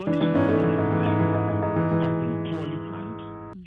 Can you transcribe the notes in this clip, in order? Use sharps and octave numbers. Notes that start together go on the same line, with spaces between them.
E3 D4
E3 D4
G#2 C#4
G#2 A3
E3
G#2
E3
G#2
E3
G#2
G#2
G#2
E3
E3